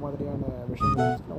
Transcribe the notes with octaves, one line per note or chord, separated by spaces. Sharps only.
C2 G#2 D3 D#6
B2 A4 E5 F#5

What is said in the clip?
மாதிரியான விஷயங்கள் இருந்துச்சுன்னா